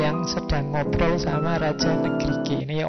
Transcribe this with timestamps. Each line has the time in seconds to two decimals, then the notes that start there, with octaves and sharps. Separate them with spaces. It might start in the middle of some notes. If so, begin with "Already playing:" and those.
Already playing: E3 G3 B3 C6
0.13 D#6
0.85 C#3 F3 G#3
1.33 E6
1.46 F#6
1.57 F6
1.80 C3 E3 A3 D4 F#6
2.05 F6
2.28 F#6